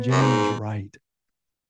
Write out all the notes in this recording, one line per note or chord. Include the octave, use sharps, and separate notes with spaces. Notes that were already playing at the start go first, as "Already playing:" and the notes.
Already playing: B3
F#2
G#2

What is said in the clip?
James Wright,